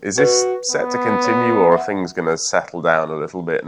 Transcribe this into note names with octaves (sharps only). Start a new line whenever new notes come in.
F#4 B4
B3
C#5
E5
F#5